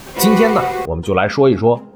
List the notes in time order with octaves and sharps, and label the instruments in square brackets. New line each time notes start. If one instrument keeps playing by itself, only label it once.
[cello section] F#4 G4 B4 C5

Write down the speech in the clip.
今天呢，我们就来说一说，